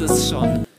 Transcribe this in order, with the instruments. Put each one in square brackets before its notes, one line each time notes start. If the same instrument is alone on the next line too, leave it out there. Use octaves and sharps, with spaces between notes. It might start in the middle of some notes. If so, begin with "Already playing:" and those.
Already playing: [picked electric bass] G#1 G#2
[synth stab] C#3 F#3 B3 F#4
E3 A#3 E4